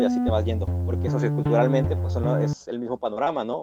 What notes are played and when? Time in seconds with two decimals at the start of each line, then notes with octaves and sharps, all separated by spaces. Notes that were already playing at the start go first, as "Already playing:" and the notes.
Already playing: B3
0.28 F2
0.67 F2
1.07 D3
1.45 D3
1.84 F2
2.23 D3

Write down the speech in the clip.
Y así te vas yendo, porque socioculturalmente pues son, es el mismo panorama, ¿no?